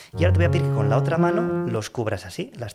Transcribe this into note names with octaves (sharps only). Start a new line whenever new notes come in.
F#2
C#3
F3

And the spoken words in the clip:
Y ahora te voy a pedir que con la otra mano los cubras así, las